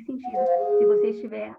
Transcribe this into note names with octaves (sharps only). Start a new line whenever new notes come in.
F#5
C5
F5
G#4